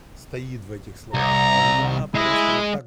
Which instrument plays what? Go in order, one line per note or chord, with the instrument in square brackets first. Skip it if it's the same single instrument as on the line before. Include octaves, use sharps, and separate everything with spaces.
[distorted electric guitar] C2 [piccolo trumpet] A#5
[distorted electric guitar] G#3 D#5 [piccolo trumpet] E4